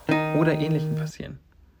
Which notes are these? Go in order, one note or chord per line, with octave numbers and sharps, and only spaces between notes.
D#3 D#4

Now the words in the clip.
oder Ähnlichem passieren.